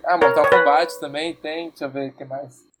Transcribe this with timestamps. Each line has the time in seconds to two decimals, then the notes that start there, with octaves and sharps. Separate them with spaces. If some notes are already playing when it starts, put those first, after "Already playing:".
0.21 A#4 C#5
0.44 C#5
0.52 B4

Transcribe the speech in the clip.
Ah, Mortal Kombat também tem. Deixa eu ver o que mais.